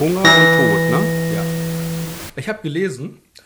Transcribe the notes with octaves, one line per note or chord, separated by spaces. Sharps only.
E3 A#6